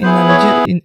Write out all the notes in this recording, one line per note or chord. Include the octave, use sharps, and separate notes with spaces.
B3 E4 G#4 C5
C#5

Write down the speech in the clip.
inne ludzie, in,